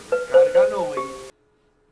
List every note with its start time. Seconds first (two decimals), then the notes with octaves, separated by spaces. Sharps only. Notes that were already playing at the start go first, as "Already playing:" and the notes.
0.12 B4
0.34 C5
0.55 C5
0.97 G4